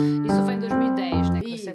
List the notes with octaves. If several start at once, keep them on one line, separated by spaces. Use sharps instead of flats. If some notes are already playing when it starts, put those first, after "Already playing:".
Already playing: D3
G3
C4
F2